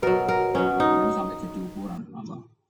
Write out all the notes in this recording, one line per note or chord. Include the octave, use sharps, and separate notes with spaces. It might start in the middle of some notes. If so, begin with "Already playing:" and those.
B2 F#3 A#4
A#4
B2 F#3 C#4
D#4